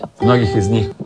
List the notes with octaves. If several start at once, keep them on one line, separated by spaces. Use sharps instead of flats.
G4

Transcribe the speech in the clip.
многих из них,